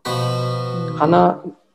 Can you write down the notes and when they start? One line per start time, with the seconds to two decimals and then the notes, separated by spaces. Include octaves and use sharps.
0.05 B2 F3 B3 F#4 F#5 B5
1.04 C#2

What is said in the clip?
うん花